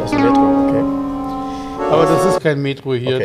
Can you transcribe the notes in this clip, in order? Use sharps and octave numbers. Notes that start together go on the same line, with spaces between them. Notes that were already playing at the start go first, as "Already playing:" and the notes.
Already playing: G3 B3 D#4 G#4
D4
C#4
D3 G3 C4
A#3 D4 F#4 A4 C#5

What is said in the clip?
Aus dem Metro, okay. Aber das ist kein Metro hier, Okay.